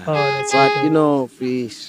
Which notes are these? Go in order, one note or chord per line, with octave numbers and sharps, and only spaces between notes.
G#4
G#4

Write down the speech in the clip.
Oh, that's so but you know, we